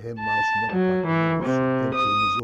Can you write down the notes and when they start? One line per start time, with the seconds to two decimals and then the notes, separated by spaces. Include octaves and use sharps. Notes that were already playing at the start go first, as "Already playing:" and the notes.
0.19 A5
0.71 F#3
1.06 E3
1.43 C3
1.93 D#6